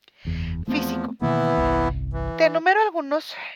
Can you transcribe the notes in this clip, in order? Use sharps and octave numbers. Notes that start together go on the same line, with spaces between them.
F#1 E2
E2 F3 A3 B3 C4
B2 D#3 E3 A#3 B3 E4
G1 C2
E3